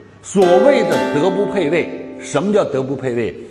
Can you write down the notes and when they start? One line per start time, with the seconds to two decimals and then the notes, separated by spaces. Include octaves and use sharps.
0.42 G#3 C#4 E4 G4 C5 E5
0.92 C4 D4 G4 E5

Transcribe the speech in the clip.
所谓的德不配位，什么叫德不配位？